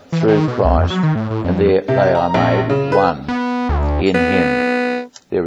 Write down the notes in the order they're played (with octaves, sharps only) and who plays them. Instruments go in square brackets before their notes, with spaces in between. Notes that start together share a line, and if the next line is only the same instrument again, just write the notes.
[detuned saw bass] E3
D#3
B2
C2
F2
F#3
D#3
A2
A2
F2
F2
[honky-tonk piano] C3
A#5
A#1
C#3
B4
[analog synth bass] B3
D2
[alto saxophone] B3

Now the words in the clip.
through Christ and there they are made one in Him. There